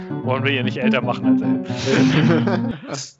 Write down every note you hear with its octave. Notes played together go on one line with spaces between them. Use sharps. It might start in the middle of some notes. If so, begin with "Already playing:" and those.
Already playing: F#3
D3 D4
A#2
C#3 C#4
C#3 G#3
A3
B2 G3 B3
C3 C4
C3 F#3 C4
B2 B3
B2
C3 C4
A#2 C#3 A#3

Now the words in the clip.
Wollen wir ihn nicht älter machen, als er ist.